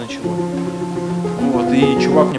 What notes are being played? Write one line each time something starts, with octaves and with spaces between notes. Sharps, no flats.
C#4
F3
F3
C#4
F3
F3
F3
F3
G#4
B3
F4
B3
G#4
F#3
F#3